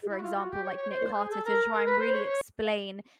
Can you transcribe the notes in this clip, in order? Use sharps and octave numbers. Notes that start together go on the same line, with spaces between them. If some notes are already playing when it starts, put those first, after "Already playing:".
E4
F#4
F4
F#4
G4
C#5
C#5
C5
G#4
A4
A#4
A#4
B4
C5
C#5
C#5